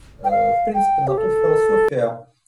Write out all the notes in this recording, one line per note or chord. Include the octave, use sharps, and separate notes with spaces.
G5
F5
G5
G4
A4